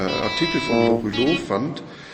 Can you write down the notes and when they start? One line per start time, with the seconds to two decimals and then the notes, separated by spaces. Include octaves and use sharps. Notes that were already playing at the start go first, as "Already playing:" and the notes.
0.08 E4
0.23 E4
0.68 A#2
1.13 C#4
1.26 C#4